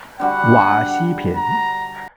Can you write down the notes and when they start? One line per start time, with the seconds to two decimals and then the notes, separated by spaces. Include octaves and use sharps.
0.20 D3 G3 F#4 F#5
1.36 A#5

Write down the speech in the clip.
瓦西品，